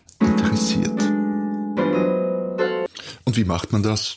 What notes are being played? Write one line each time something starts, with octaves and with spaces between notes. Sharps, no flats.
E3 F#3 G#3 A3 C#4 D#4
G#3 D4
G2 E3 B3 D4 F4 C5
F#3 D#5
F#4 A4 C5 F5 F#5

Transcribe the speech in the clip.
interessiert. Und wie macht man das?